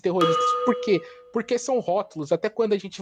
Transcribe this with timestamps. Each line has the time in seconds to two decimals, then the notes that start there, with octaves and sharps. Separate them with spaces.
0.21 B4 D#6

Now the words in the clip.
terroristas. Por quê? Porque são rótulos. Até quando a gente